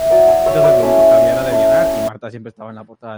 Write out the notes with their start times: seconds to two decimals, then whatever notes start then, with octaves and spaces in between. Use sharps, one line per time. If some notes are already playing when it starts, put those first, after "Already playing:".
Already playing: E5
0.10 F#3 B3 E4 D5 F#5
0.28 E5 G#5
0.46 C#5 E5
0.64 B4 D5
0.81 A3 C#4 E4
1.51 A3 C#4 E4